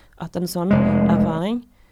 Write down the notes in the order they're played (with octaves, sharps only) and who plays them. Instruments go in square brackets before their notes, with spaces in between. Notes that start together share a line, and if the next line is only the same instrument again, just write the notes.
[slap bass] F1 G#3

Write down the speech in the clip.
at en sånn erfaring